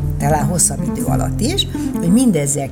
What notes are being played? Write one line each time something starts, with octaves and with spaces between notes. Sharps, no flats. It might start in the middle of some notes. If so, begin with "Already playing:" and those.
Already playing: F1 E2 D3
A3
A3
F3
G#3
F3
A3
B3
F1 F2 C3 C4
D4
C4
A3
B3